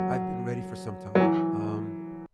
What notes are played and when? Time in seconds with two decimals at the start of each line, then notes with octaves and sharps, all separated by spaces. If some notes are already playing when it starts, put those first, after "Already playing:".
Already playing: F#3
1.15 F#3
1.20 E3